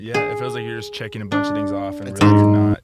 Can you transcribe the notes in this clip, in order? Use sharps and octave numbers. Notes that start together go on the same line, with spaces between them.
G#4
D4
G#2